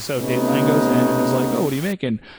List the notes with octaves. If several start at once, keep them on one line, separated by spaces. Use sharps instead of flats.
C3 A3 B3 C#4 D#4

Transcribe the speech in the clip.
So Dateline goes in and is like, "Oh, what are you making?